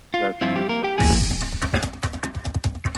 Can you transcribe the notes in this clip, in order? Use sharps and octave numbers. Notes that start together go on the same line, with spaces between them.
F4
G2 F3 C4 E4 F4
G3 G4
A#3 A#4
G4 G5
F3 A#3 E4 G#4 G#5